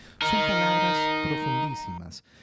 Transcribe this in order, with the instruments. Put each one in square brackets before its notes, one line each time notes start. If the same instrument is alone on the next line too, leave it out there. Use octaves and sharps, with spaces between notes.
[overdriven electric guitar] D#4 A#4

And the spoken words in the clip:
Son palabras profundísimas.